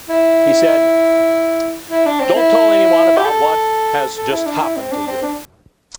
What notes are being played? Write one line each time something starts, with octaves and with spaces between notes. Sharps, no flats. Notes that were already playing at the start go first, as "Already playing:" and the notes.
E4
E4
D4
C4
E4
G4
A4
A4
E4
D4
E4
C4
D4
C4
D4